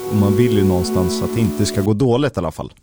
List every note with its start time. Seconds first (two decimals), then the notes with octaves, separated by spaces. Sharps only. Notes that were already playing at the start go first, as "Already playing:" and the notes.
Already playing: B2 F#4
0.09 A3
0.33 B2
0.57 B2
0.81 A3 F#4
1.05 A3 E4
1.28 A3 D4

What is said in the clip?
Och man vill ju någonstans att det inte ska gå dåligt i alla fall.